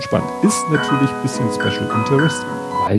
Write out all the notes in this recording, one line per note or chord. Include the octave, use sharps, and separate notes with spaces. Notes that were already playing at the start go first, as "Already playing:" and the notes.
Already playing: C#5
F#2 F#3 B3
C#6
B2 G#3 B3 F#6
D#6
G#2 G#3 B3
F#6
G#2 F#3 B3 D#6
F#6
C#3 F#3 B3
B5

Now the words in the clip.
spannend. Ist natürlich bisschen Special Interest, weil